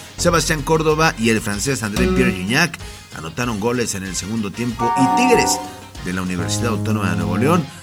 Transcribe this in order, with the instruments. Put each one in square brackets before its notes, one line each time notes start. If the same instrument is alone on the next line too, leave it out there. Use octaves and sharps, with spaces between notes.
[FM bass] F1
[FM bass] B1 [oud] F#3
[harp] G#4 F#5 D6 [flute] A#5
[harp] F#3 C4
D4
G4
B4
[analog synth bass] G#2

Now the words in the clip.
Sebastián Córdoba y el francés André Pierre Gignac anotaron goles en el segundo tiempo y Tigres de la Universidad Autónoma de Nuevo León